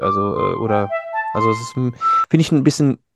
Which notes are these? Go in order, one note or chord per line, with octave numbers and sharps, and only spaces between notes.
D6
C6
G5
E5
A5
C6
E6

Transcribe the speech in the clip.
Also, äh, oder, also es ist, ein- finde ich ein bisschen